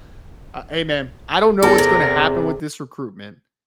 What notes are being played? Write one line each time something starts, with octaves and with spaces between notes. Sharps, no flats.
E2 A4 A#4
C3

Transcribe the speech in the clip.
Uh, hey man, I don't know what's going to happen with this recruitment,